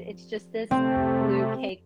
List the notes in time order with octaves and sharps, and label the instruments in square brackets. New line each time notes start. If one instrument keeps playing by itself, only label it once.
[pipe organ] C3 A3 [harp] C4